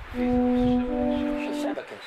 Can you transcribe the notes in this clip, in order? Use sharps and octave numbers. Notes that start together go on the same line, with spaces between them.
B3
D4